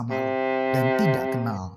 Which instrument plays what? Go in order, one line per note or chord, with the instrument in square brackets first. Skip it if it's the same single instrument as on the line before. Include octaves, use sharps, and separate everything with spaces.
[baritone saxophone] C3